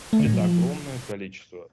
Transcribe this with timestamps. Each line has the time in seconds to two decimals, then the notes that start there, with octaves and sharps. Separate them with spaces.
0.13 A3
0.20 D3
0.26 A2
0.33 F#3
0.40 F3